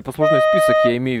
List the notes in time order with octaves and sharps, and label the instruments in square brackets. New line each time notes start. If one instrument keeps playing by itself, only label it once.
[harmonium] D#5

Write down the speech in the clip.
послужной список, я имею